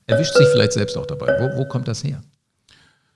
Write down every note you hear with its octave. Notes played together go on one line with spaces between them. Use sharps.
C#5
B4
C#5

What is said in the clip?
Erwischt sich vielleicht selbst auch dabei. Wo, wo kommt das her?